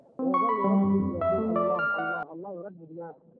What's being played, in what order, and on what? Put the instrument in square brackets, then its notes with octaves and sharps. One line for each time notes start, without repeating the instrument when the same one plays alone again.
[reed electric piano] C4
C#6
B5
G3
G2
F2
E5
A3
D5
F6
F#5